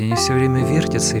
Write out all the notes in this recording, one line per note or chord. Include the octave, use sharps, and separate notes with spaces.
F4
F2 G4
D3 F3 A3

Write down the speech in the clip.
они все время вертятся, и